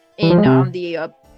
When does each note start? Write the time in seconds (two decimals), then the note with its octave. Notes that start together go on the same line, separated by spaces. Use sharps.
0.23 E3
0.30 F3
0.38 G#3
0.46 C3